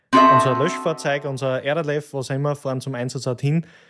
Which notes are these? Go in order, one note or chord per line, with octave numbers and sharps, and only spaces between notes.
C4 D4 F#4 A4 D#5 E5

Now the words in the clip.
unser Löschfahrzeug, unser RLF, was auch immer, fahren zum Einsatzort hin